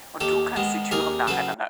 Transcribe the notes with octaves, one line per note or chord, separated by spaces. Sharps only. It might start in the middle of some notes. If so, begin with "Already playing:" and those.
D#2 G4 A4
D#3 G#3 B3
D#2 G#4 A#4
C#3 F#3 A4 B4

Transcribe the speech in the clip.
und du kannst die Türen nacheinander